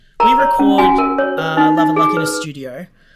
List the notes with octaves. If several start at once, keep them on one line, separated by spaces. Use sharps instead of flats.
A#4 A#5
C#5
C#4
F#4 G#5
A#4
C#5
B4
D#4
D#4
G#4
B4